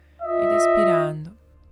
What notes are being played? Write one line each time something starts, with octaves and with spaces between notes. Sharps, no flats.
F4 D#5 E5